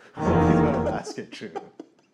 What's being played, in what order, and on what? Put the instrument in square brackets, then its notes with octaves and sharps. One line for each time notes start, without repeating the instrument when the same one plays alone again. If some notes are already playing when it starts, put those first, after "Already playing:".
[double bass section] F1 E2 D#3 A#3